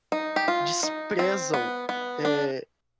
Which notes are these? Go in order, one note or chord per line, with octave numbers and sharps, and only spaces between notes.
D#4
G4
F4
D#4
C4
B3
B3
D4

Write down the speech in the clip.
desprezam é,